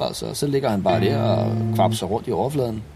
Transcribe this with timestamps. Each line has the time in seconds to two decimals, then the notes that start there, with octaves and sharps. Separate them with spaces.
0.89 A2 F4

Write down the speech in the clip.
Altså, så ligger han bare der og kvapser rundt i overfladen.